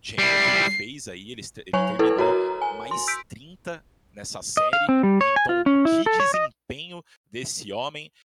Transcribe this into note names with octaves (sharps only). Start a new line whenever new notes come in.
G3 E4 C7
F#3 C#5 G#5 C#6 F7
E4 A4 B4
F#4 A#4 C#5 A#5
G#5
C6
E6 G6 B6 D7
D#5
F5
C4
G3
C#5
G#5
F4
C#4
E4
A4
C#5
D#5